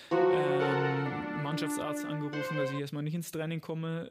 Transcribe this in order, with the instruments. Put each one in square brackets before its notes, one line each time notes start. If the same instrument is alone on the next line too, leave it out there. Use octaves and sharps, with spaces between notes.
[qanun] F3 F#3 [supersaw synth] F#4
[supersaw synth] A4 A#4 F#5
D4
[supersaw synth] C5 [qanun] F#5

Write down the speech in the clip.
Ähm, Mannschaftsarzt angerufen, dass ich erstmal nicht ins Training komme.